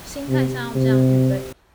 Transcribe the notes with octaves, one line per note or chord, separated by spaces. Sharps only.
C3
C3